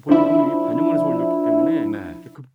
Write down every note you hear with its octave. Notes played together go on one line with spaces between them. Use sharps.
F3 D4 E4